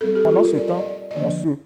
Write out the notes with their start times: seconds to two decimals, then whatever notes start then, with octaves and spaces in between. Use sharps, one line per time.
0.01 G3 C4 A4
0.15 G4
0.30 F4
0.45 A#4
0.58 D5
0.68 D#5
0.77 D5
1.11 D#5
1.15 D3 F3 A#3 D4 D5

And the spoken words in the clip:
Pendant ce temps, on se,